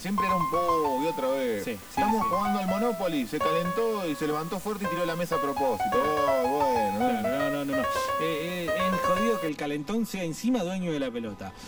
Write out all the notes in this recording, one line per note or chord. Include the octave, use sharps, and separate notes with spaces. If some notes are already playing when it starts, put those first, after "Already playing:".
C6
C6
C6
C#6
C6
A5
G#5
A5
C#6
C6
F#5
E5
C#5
C#5
C5
C#5
G#5
F#5
C#5
C#5
C#5
E5
G#5
A5
G#5
F#5
E5
D#5
D#5
C#5
C5
C#5
D#5
C#5
C5
C#5
C#5